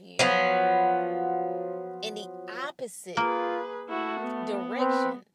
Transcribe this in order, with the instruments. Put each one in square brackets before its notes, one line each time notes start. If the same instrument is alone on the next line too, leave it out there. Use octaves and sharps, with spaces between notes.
[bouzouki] F3 F#3 B3
[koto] A#3 [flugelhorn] F4 [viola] G#4 B4
[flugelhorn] A3 [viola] E4 F#4
[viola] B3
[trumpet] C4 [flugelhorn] B4